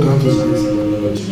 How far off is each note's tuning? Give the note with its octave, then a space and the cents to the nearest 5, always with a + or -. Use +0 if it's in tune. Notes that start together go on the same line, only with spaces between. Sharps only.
D#4 +0 C5 +0